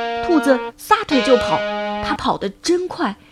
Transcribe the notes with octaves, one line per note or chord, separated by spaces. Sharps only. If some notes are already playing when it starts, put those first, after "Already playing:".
Already playing: A#3
G#3